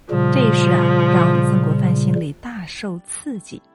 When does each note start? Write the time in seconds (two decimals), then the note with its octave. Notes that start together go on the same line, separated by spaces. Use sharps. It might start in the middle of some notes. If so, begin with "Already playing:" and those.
0.11 A#2 C#3 F3 G3